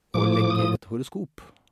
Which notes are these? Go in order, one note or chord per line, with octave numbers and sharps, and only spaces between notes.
A2 F3 D6
D6
D#6